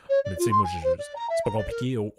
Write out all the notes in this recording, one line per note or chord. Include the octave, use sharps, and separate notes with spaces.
C#5
D5
F4
C6
G#5
C5
D5
A#5
E5
A#5
D5
A#4